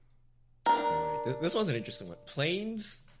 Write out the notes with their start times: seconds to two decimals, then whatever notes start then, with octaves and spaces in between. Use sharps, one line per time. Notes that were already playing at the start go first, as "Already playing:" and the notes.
0.66 D4 A#4